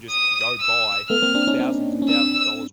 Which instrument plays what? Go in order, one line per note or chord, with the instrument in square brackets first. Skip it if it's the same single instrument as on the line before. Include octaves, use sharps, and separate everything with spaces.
[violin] D#6
E6
[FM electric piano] A3 B3 [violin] F6
[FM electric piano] A#3 C4
C4 D4
C#4 D#4
C4 D4
C#4
[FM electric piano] C4 D4 [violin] E6